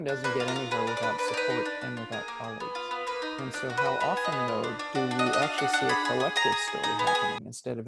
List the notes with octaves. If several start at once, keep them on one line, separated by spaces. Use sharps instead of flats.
D4
A#3 B4
F4
A#4
F4
G#4 B4
D4 A#4
D5
D4 B4
A#3 B4
D5
D#4 B4
D#4
D4
D4
F4
G#4 A#4
A#3
G#4
B3
F4
B3
A#3 B4
D#4
A#3
D4 D5
F#4
B4
F#4
B3 B4
G#4
D#5
B3
F4
D4
D4
F#4 D5
D4
D#5
F#4
D#5
D4 F5
F#4 F#5
D4 F#5
G#4 B5
G#4
G#4
G#4 A#5
G#4
G#4
D#4 A#5
B3
G#5
G#4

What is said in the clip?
doesn't get anywhere without support and without colleagues. And so, how often though do we actually see a collective story happening instead of